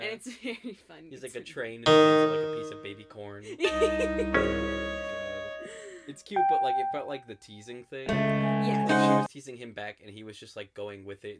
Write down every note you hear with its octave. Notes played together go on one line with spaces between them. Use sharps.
D#3
C2 D#4 D#5 A5
G#1 C#4 C#5
G5
C#3 G#3 A3
G#5
C#3 G#3 D#4 C5 F#5